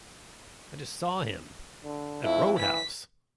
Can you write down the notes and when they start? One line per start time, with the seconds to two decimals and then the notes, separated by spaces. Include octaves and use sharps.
1.84 D3
2.24 F2 E4
2.59 E3 B6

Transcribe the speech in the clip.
I just saw him at Roadhouse